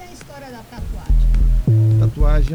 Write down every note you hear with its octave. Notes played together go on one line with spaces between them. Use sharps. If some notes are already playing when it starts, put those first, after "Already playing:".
E1
E1
A2
D#1